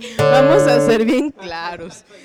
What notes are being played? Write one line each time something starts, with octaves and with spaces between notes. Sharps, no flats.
D3 C#5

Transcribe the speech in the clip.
vamos a ser bien claros.